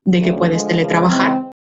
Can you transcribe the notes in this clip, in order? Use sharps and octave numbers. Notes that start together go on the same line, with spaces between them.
D2 C#3 F3 A3 C#4
D3 F3 G#3
C#3 F3 G#3
C#3 E3 G#3 C4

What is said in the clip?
de que puedes teletrabajar,